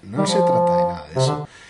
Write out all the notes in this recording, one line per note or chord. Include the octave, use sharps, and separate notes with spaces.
G3
F3
C3
D3